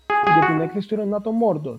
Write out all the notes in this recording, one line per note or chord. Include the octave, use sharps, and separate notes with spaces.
G#4
G#4
F#4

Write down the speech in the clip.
για την έκθεση του Ρενάτο Μόρντο.